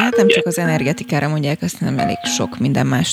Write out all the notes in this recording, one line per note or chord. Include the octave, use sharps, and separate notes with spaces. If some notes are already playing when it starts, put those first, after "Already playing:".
A#4
B3
F5
B3